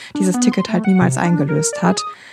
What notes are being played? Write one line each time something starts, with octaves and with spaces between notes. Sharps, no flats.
D4
B3
C6
A3
F#5
C3
D4
A#4
D5
G#4
D#6